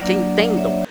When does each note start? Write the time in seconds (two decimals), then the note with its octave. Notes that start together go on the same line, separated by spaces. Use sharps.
0.01 F#3 A#3 D4 D5 F#5
0.57 C#5 E5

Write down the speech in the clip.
que entendam